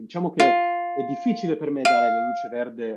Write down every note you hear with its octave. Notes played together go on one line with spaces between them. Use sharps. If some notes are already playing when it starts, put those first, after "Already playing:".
F4
F5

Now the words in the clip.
Diciamo che è difficile per me dare la luce verde